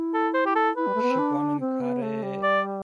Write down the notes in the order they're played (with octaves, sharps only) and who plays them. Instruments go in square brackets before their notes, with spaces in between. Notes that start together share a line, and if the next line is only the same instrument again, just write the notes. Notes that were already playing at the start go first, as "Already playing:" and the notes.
Already playing: [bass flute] E4
[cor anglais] A4
C5
G4
A4
[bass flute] E4 [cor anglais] B4
[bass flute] G3
A3
B3
C4
D4
C4
B3
A3
G3
[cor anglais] D5